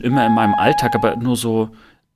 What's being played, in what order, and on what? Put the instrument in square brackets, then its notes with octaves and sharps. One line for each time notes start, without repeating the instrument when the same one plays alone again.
[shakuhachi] G#5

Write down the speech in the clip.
immer in meinem Alltag, aber nur so,